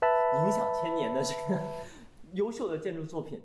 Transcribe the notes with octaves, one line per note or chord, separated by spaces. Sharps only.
B4 E5 A5 B5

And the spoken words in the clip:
影响千年的这个优秀的建筑作品。